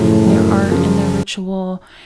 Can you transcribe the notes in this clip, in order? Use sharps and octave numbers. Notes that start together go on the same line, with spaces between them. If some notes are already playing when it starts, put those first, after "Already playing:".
Already playing: F#2 A2 C#3 F3
F#2
C#3 F3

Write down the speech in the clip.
their art and their ritual.